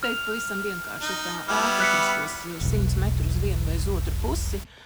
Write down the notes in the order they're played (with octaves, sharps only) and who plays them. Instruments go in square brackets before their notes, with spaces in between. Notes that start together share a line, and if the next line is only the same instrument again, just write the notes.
[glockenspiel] F6 F7
[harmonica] D#4
[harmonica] G3 B3 E4 [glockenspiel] F6
[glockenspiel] F#6 B6 C#7
[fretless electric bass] E1 B1